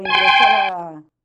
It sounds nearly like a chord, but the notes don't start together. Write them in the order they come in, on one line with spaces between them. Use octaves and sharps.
G#5 C6 G5